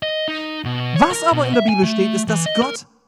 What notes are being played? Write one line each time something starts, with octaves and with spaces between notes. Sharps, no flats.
D#5
D#4
B2
C#5
A#4
B2
E5
G#5
A3
E3
D#5
A#4